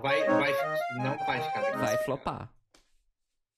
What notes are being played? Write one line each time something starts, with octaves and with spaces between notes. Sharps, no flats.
C#5
D#5
G#3 C4 D#4 C#5
C#5
F5
D#3 D#5
F5
G#3 C4 D#4 G#5
G5
D#3 G5
C5
C#5
G#3 C4 D#4 D#5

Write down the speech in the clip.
Vai, vai, não vai ficar bem Vai flopar.